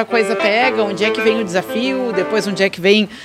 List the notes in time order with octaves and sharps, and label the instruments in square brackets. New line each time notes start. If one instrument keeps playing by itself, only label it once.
[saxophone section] G3
G3 C4 E4
A3 D4
A2
A2
A3
A3
A2 C4
A2
C4
G3
C3 A3 D4
G3